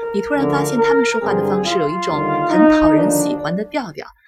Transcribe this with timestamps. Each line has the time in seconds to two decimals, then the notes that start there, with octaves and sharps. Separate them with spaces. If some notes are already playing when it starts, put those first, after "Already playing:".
Already playing: A#4
0.35 D2 D3 F3
0.78 A#4
1.21 G2 D3 G3 C4 G#4
1.64 F4
2.08 D#2 D3 G3
2.50 D#4
2.93 D#2 D3 F3 D4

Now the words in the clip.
你突然发现他们说话的方式有一种很讨人喜欢的调调，